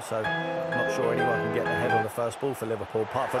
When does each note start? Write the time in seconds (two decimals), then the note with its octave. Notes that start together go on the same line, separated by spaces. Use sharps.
0.24 E3 G#5 G#6
0.40 C4
0.57 E3
0.72 C4 G#5 G#6
0.87 G#3
1.03 E3
1.18 G#3 G5 G6
1.34 E3
1.50 B3
1.66 E3 G#5 G#6
1.82 A2
1.89 G5 G6